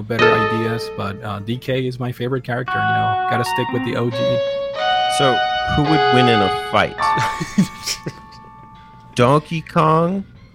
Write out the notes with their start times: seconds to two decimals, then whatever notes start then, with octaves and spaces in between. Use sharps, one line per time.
0.19 A4 D#5
2.68 F#4
3.46 A#5
3.69 C4
4.11 C#5
4.74 D#5 F#5
5.84 G#4 F#5
6.98 A5 C#6 D6 A6